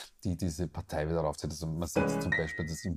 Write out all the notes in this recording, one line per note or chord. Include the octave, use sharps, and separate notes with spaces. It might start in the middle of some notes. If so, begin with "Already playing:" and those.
C2 E3 G#3 C#4 B4 D#7
A#6 B6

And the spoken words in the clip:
die diese Partei wieder aufzieht. Also man sieht zum Beispiel das in